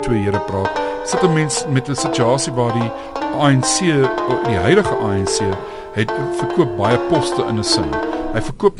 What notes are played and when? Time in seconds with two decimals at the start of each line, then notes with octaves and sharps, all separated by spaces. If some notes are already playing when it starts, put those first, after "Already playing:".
Already playing: D4 G4 G#4
0.34 D#4
0.65 D#4
0.75 D4 B4
1.12 B3
1.16 C4 A#4
1.57 B3
1.98 C4 E4
2.06 B3
2.13 A#3
2.21 B3
2.70 C4
2.81 C#4
3.16 C#4
3.21 D4 D#4
3.63 C4
4.03 A3 F4
4.18 G#3
4.30 A3
4.45 A#3
4.85 A3 G4
5.27 G#3 A4
5.40 A3
5.52 G#3
6.08 A3 F4
6.39 A3
6.50 G#3
6.85 D4
6.91 C#4 F4
7.15 D4
7.23 C#4
7.32 C4
7.66 E4
7.72 A3 D#4
7.83 G#3
7.93 A3 E4
8.03 A#3
8.13 B3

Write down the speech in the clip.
twee here praat. Sit 'n mens met 'n situasie waar die ANC die huidige ANC het verkoop baie poste in 'n sin. Hy verkoop